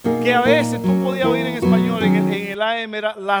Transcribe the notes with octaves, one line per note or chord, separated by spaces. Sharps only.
B2 A#3 D#4 G#4
A#2 A#3 D#4 A#4
F#3 A#3 C#4
E3 A#3 E4 A#4
B2 F#3 B3 F#4
D#3 F#3 C#4 G#4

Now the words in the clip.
que a veces tú podías oír en español en el, en el AM era la